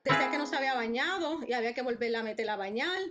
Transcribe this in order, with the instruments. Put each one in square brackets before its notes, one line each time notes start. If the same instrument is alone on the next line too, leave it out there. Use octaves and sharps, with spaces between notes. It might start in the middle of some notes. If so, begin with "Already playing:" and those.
[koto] C4 E4 F4 G#4 B4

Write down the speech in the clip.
Decía que no se había bañado y había que volverla a meter a bañar.